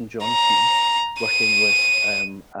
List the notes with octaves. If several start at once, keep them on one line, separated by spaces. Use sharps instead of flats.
A#5
D#7